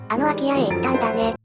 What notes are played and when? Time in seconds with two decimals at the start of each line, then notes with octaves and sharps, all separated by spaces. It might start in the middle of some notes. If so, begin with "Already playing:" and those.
0.15 E3 G#3 C#4 D5
0.34 D#4 G4 D5
0.55 D3 E3 F3 G3 G#3 C4
0.70 F#2 F3 A4 A#5 A6 D7
0.94 B4 C5 D5 E5 F#5
1.21 D2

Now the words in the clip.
あの空き家へ行ったんだね。